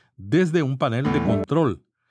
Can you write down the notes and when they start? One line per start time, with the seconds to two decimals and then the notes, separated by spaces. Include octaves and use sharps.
1.05 E2 A2
1.25 G3 A3 D4 E5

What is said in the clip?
desde un panel de control.